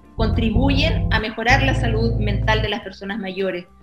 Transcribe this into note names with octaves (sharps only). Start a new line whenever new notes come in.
E1 B1 F2
F1 A#1 G2 E3
A1 A2 C3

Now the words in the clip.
contribuyen a mejorar la salud mental de las personas mayores.